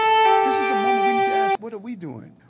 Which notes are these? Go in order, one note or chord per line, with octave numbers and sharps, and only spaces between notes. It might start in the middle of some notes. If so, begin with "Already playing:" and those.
Already playing: A4
G4